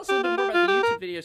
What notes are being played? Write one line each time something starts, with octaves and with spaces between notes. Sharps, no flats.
G4
F4
G4
F4
G4
A#4